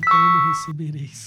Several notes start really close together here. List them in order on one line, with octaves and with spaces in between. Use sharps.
B6 E6 C#6